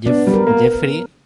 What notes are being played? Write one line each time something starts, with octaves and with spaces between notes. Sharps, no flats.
B3 D4
G3
A#4
A#3